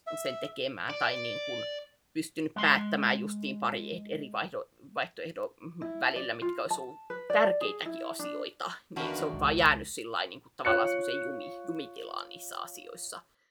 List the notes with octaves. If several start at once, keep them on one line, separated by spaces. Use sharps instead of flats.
E5
D5
G#3 C6
E4
D5
F4
A5
B4
D5
G#4
E4
D4
E2 D#3 D4 F#4 A#4 B4 F5
G#1 C#2
F4 C#5 F#6 C#7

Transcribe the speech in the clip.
sen tekemään tai niin kun pystynyt päättämään justiin pari eri vaihdo, vaihtoehdon välillä, mitkä olisi ollut tärkeitäkin asioita, niin se on vaan jäänyt sillä niin kuin tavallaan semmoiseen jumi, jumitilaan niissä asioissa.